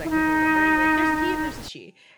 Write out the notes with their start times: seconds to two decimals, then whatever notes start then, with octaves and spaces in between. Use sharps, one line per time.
0.04 E4
0.10 D#4